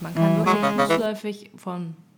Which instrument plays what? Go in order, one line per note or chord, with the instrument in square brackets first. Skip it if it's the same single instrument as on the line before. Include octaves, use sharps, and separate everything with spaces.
[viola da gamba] E3
[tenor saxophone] F#3 [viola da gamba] G#3
[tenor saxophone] C#3
C#3
E3